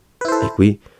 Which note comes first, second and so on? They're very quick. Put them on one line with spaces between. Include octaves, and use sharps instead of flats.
B4 E4 C5 A4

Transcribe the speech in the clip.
E qui,